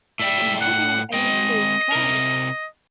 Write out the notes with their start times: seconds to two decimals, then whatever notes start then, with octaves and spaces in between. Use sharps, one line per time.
0.20 A2 D5 E5 G5
0.61 F#5
1.14 G#3 C4 D#5 G5
1.92 C3 A#4